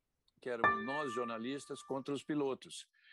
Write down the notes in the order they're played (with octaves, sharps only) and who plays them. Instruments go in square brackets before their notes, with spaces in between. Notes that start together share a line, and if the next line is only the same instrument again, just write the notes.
[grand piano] D6 A6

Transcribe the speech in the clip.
que éramos nós jornalistas contra os pilotos.